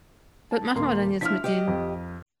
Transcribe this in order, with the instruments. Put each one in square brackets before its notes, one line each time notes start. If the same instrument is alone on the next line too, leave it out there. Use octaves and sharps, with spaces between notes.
[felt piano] A5
D#1 A#3 C6
[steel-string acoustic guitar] F3 D4 E4 [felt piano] F6 B6
[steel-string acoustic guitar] G4 D#5
[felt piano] F2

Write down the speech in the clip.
Was machen wir dann jetzt mit denen?